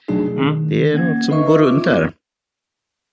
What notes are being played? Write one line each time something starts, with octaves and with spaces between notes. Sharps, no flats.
B2 F#3 A3 D4 D#4 G#4
D#3
A#3 C#4 F#5 G#6
D#4 B4 D#5 E5 C#6
F4 D6
B3 C4 D5